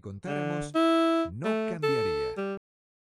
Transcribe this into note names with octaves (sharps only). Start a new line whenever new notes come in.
D3
E4
A3
A4
G3